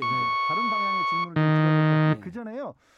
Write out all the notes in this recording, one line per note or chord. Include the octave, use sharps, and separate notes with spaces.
C#6
D#3